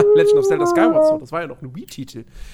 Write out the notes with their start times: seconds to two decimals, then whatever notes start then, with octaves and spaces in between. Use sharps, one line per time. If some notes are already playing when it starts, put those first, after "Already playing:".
Already playing: G#4
0.40 G4
0.57 F4
0.75 E4
0.93 D#4